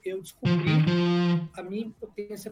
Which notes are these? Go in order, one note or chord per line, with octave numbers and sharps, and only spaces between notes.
F3
D#3
F3